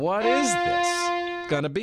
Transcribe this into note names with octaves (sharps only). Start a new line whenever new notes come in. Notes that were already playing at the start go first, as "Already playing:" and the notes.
F4